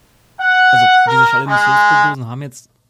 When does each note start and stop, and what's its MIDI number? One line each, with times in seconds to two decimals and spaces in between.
0.39 1.02 78
1.06 1.38 70
1.47 2.10 56